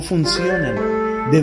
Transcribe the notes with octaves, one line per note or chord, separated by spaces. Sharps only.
G3 F4
C5
D5
G3 C5
A3 C5
A4